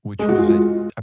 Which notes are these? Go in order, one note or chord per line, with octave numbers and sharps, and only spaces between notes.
G#3
F#4
F4